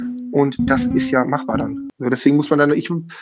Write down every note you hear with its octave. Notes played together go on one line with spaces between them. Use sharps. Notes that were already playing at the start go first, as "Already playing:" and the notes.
Already playing: B3
B3
C4
B3
C4
C#4